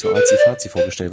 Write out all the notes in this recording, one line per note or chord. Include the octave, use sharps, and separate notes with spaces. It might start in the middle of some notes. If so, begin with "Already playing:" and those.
A4
B4
C5
D5
C5